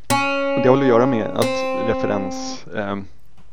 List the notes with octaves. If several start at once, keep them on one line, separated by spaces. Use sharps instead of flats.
C#4
C4